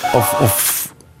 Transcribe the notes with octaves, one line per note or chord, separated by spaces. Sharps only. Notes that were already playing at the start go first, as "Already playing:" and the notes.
D5 F#5 G#5 A#5 C#6